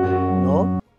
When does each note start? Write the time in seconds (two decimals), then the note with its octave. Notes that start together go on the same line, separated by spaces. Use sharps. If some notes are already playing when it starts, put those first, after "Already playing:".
Already playing: F#2 F#4
0.28 F#3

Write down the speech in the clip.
¿no?